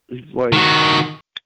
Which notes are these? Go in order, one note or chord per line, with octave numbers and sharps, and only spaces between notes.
D#3 F#4